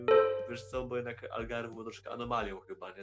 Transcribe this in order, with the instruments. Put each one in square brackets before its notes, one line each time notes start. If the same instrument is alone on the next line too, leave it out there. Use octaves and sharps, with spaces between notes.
[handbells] A4 C5